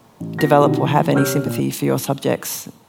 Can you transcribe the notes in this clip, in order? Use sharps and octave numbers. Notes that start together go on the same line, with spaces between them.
A1
B3 F4 A#6
B2 D3 D#3 D4 E4 G4
E3
C3 C#5 E6 F6 G6
A#2